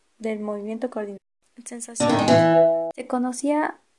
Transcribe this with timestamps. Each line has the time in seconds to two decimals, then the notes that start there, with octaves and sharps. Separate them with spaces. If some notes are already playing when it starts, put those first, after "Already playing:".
2.00 D3
2.09 D#3
2.19 G#3
2.28 E3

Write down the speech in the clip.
del movimiento coordinado. Sensaciones. Se conocía